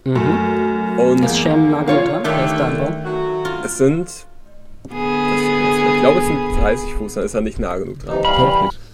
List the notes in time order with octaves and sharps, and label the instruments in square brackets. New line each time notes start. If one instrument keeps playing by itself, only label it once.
[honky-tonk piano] F#2 [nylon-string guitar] A3
[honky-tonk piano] E2 G#3 A#3
[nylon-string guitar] F4 C#5 F5
[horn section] D3 A3 [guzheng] D#3 G4
[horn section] F#3 A3 F#4
[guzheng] F4
[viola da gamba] D3 B3 G#4
[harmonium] C3 E3 D#4
[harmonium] E3 G3 F5 [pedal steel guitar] B5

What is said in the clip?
Mhm. Und Ist Shem nah genug dran? Der ist da am Baum. es sind, das tut mir jetzt leid, ich glaube es sind 30 Fuß, dann ist er nicht nah genug dran. Macht nichts.